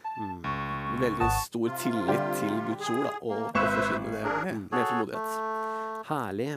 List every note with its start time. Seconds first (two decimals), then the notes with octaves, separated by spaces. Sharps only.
0.04 A5
0.44 C#2 C#6
1.20 G#1 F#5 A5 D#6
1.65 C3 F4
2.07 D3 G3 G4
2.80 G#4
3.29 A#3
3.55 G#1 B4 C5 E5 C#6 E7
4.24 D4 G#4 A#4
4.72 F#4 G#4 A4 C#5
5.13 A3